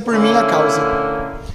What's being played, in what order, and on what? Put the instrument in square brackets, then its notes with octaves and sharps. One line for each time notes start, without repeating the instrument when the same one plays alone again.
[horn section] D3 A3 A#3 C#4 E4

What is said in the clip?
por minha causa.